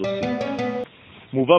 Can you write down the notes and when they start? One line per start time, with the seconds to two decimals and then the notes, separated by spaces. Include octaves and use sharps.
0.04 G3
0.23 B3
0.41 C#4
0.59 B3